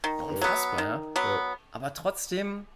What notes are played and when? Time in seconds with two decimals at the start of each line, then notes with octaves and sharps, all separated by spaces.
0.04 D#3
0.42 F#3 B3
0.78 D#3
1.16 F#3 B3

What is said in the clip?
ja, unfassbar, ja. Ja, Aber trotzdem